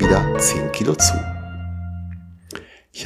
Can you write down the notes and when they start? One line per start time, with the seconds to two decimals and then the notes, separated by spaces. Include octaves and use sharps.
0.02 D3 A3 E4 B4 A#5
0.35 C#5
1.00 F2 F3 F5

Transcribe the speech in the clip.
wieder 10 Kilo zu. Ich